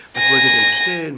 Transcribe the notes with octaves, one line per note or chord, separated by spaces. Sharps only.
G#5 A#6